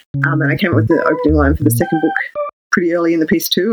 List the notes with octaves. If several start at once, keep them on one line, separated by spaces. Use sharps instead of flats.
C#3
A2
B4
D#2
A#2
G5
D5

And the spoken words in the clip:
Um, and I came up with the opening line for the second book pretty early in the piece too.